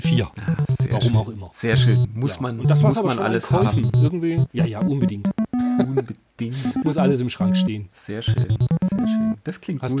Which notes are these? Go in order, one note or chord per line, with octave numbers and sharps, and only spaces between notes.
E3
E3
D3
C3
C3
B2
B2
A2
C3
B2
D3
C3
B2
A2
B2
B2
C3
E3
F#3
F#3
G3
A3
B3
B3
C4
D4
F#3
F#3
A2
B2
A2
B2
E3
F#3
G3
B3
A3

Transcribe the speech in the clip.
4. Ah, Warum schön. auch immer. Sehr schön. Muss ja. man, und das muss man alles haben. Irgendwie, ja, ja, unbedingt. Unbedingt. Muss alles im Schrank stehen. Sehr schön, sehr schön. Das klingt Hast gut.